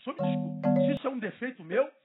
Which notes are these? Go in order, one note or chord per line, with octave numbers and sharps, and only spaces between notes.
D#3 G3 B3 C#5
D#3 G3 B3 D5
C#5